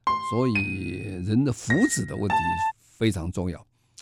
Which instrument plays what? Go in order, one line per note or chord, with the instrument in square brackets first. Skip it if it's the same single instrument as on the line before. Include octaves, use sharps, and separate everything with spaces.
[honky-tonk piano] C6
D#7
A#6
A5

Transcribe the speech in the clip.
所以人的福祉的问题非常重要。